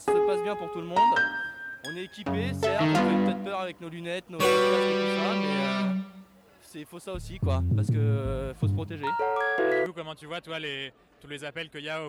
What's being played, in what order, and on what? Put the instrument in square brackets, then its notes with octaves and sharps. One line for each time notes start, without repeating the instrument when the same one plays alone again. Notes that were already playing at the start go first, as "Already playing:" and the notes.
[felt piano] G#4
A#5
G6
[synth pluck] G#6
F#2 C#3
A4 E5
[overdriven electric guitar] D#3
[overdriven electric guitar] G2 [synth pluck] B3 F4
[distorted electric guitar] G3 [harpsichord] F#4 B4 C#5
[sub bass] D1
F2
G#2
A2
G#1
G2
[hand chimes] A#5 F6
A4 C#5 F#5
D6 G#6
E4 F#4 A4 B4 E5 F5
B6